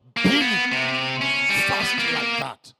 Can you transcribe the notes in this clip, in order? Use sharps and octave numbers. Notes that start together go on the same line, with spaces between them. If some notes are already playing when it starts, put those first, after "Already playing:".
A#3
B3
C3
C#4
G3
B3
A#3